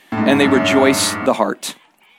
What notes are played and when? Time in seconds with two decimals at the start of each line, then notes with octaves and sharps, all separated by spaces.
0.12 A2
0.18 G#2
0.29 G2
0.42 F#2
0.54 F#2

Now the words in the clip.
and they rejoice the heart.